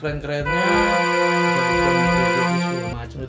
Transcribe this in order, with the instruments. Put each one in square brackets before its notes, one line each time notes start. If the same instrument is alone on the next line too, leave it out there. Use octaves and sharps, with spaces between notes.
[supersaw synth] F3 D7 [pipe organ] B4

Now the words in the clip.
keren kerennya masih ada zaman Trezeguet segala macam.